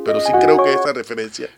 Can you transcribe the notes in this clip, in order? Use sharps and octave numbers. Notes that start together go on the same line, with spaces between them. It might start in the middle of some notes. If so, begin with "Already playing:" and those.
Already playing: C#4 F4 G#4
D#5
G#5
F#4 F#5
C#5 C#6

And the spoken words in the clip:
Pero sí, creo que esa referencia...